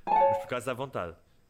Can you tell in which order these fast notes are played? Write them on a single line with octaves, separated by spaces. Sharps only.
G#5 A5 F#5 C#5